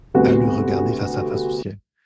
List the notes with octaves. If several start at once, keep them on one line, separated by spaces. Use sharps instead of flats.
D2 C3 G3 B3 F#4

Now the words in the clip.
à le regarder face à face au ciel.